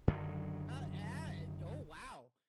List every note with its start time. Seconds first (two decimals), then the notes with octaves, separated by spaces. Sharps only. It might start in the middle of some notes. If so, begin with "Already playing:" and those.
0.08 F#2 D3 D#3 F#3